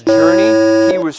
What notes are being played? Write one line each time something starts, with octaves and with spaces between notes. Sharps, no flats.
E4 C#5